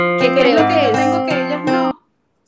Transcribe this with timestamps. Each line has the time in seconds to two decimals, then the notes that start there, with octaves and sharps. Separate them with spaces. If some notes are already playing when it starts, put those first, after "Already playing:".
Already playing: F3
0.20 C4
0.58 G#2
0.94 C4
1.30 F3
1.67 C4